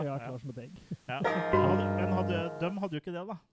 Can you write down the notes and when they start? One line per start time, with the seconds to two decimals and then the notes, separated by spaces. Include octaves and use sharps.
1.24 G#2 F3 A#4 D#5 F5 D#6
1.53 G2 F#4 B5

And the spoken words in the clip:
Jeg er Ja. klar som et egg. ja. Men hadde, men hadde, de hadde jo ikke det, da.